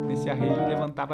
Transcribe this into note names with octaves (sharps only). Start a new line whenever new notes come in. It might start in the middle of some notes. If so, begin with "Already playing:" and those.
Already playing: D3 A3
D3 F#3 A#3 D5
D#5
F#5
D#5